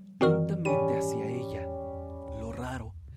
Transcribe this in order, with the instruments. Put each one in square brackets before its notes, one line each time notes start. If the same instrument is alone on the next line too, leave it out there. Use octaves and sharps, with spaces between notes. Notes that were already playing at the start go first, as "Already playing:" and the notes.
[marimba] F#2 D#3 E3 [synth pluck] C4 F#4 A#4
[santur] G3 C#4 [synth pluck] D#7